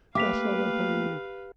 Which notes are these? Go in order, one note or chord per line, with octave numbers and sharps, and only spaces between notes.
A3 A#3 G4 B4 F5 D6 B6 F7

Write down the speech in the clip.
دستاوردهای یک